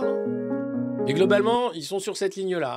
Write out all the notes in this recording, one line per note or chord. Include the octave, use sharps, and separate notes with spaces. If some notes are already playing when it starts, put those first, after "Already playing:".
G#3 A#4 C#5
B2
C#4
B2
G#3
B2